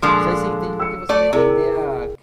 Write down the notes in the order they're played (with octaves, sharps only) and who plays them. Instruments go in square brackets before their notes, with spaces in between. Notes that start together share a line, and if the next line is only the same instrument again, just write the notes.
[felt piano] A#2 [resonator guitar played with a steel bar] D3 F3 G#3
[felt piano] E6 C#7
[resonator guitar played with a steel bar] A3 D5
[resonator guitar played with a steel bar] C3 [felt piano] E4 G#4 A#4